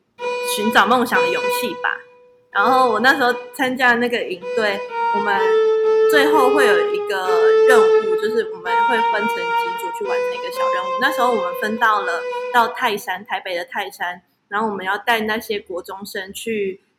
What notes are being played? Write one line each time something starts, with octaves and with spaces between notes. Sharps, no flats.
B4
B4
B4
B4
B4
A#4
A4
A4
G#4
A4
A#4
A#4
B4
C5
C5
B4
B4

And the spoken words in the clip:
寻找梦想的勇气吧。然后我那时候参加那个营队，我们最后会有一个任务，就是我们会分成几组去完成一个小任务。那时候我们分到了到泰山，台北的泰山，然后我们要带那些国中生去